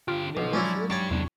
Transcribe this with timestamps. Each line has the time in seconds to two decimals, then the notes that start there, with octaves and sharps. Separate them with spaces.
0.08 D3 F4 G4
0.37 B1 F3
0.53 G#2 F#3 C#4 D4 E4
0.90 D4 G4 C#5 A5 C#6
1.10 E2 C3 D4